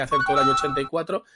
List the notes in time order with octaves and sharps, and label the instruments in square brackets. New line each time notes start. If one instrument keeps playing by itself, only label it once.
[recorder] C#6
F#6
G5
E6